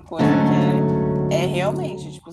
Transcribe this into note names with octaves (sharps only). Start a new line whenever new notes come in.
G#2 D3 F#3 A3 C#4